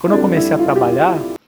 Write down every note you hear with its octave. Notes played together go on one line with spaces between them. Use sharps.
E4
F2 D3 G3 D4
E4
F4
G4
F4
E4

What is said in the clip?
Quando eu comecei a trabalhar,